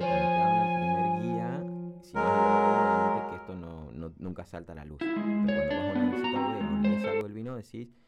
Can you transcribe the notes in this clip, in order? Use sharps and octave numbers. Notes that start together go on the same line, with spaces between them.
F3 C5 C#5 G#5
F#3 G#3 A#4
E4
G#3
C#5
D4
B3
F#4
A#5
C4
G#3
C5
A4